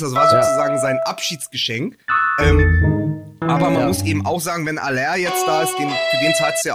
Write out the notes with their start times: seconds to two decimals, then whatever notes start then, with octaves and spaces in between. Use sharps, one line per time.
0.16 E5
2.08 C#6 D#6 E6 F#6 A6
2.41 G#1 E2 D#3 A4 C#7
2.59 E2 A6
2.81 G#2 D3 D#3 G#3 D#4
3.42 E3
3.57 C#4
3.91 G2
5.25 F#4
5.89 E5